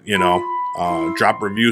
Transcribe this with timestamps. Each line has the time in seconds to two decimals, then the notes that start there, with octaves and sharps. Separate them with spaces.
0.15 F4 B5
0.85 E4 F4 C6